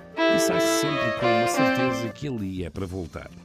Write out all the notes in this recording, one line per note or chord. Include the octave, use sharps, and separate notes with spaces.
E4 G4 A4
E4
C#5 D#5
F4 C5 D5
C4 C5 D5